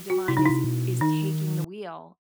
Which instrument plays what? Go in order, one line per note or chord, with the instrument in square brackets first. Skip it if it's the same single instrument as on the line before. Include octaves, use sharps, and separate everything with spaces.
[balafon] F#4
[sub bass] C3 [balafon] E4
[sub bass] C#3 [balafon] D#4
[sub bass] C3 [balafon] E4
[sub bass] B2
[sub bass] D#3 [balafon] D#4